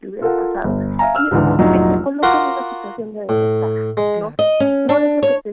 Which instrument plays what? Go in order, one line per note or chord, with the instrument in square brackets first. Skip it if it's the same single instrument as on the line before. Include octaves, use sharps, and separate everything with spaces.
[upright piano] F4 A4 A#4 F5 F#5
G1
E5 F5 G#5 A#5
E6 F6
C#2 G#2 D3 E3
F1 A#1 F#3 D#4 F4 A#5
[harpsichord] F4 F#4 A#4 F#5 C6 D6
A2
G#3
[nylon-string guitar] D#5
C#4
D4
C#5